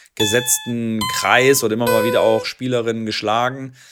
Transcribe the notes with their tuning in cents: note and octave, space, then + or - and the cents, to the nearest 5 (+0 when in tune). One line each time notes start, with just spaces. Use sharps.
A5 -30
C6 -35
B4 +20